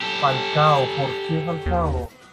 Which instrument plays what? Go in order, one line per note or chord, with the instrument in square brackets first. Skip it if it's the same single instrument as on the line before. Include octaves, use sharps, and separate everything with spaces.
[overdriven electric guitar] G4 A4
[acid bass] D#2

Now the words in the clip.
Falcao, ¿por qué Falcao?